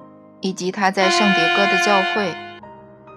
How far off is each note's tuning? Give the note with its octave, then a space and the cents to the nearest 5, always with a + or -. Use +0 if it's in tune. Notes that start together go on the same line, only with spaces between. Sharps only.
F4 +0 F#5 +0